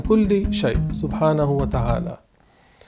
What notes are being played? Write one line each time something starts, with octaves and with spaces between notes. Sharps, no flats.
C4
E3
G#3
D#3
C#2
A3
F3
C#2
E1
F3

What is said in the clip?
كل شيء سبحانه وتعالى.